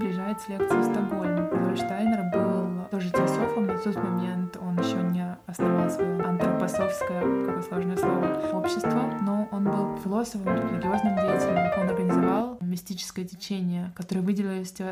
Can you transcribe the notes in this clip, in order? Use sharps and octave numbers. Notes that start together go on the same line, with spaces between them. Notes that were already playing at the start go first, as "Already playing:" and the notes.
Already playing: A4
G4
D3 G3 A#3 F4
D#4
D4
D#4
A#2 F3 C4 G4
F5
F5
A2 G3 A#3 D#5
D#3 G3 C4 C5
A#4
A4
A#2 F3 A#3
A2 A3 C4
C3 F3 A3 C4
D#4
G4
A4
D#3 A3 C4 D#5
D#5
D5
C5
C3 G3 C4 A#4
A4
G4
G4
D3 G3 C4 F4
D#4
D#4
F4
D#3 A#3 A4
D#3 G3 A#3
A#2 A3 C4 C5
A5
G5
F5
D#5
D3 G3 C4 D5
D5
D#5
F5
D#5
D5
C5
A#4
C3 F3 A3 C4 A4
A4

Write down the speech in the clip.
приезжает с лекции в Стокгольм. Рудольф Штайнер был тоже теософом. На тот момент он еще не основал свое антропософское, какое сложное слово, общество, но он был философом, религиозным деятелем. Он организовал мистическое течение, которое выделилось